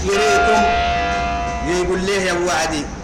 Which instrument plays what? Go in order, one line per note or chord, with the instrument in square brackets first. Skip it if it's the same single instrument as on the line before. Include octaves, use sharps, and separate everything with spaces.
[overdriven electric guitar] B4 F5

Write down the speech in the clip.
يريكم. يقول له يا وعدي